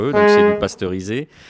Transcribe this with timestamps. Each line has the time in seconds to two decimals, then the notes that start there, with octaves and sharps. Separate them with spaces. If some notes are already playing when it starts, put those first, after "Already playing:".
0.14 G#3